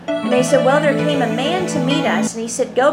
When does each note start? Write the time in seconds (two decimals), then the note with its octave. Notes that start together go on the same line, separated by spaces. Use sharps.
0.08 D4 E5
0.23 A3
0.31 D5
0.38 E3
0.49 E5
0.54 E3 D5
0.70 D4
0.84 A3
0.91 A4
0.99 E3 B4
1.14 E3
1.30 D4
1.45 A3
1.60 E3
1.76 E3
1.90 C#4 B4
2.06 A3